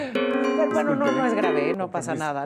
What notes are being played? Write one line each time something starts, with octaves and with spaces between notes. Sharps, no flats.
B3 C4 G#4 A#4 C5 C#5
B3 C#4
G#4 C6
A#3
B3 D#4 C5 C6
C4 F4 F#4 G#4 A4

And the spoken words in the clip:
Pero bueno, no, no es grave, no pasa nada.